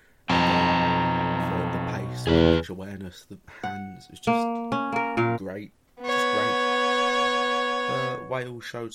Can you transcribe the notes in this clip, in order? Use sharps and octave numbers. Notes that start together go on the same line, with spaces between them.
B1 F2 D#4 G5 A5 A#5
E2 G#4 B4
F#5
A#3
C#4
A#3 A#4
A#2 A#4 F5
B3 C#5